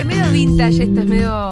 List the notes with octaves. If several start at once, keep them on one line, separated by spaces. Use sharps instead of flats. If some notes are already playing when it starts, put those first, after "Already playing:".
E3
G3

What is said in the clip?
Es medio vintage esto, es medio.